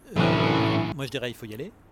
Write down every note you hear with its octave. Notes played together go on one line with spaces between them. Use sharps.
D2 A2 C3 E3 F#3 C#4 G#5 F#6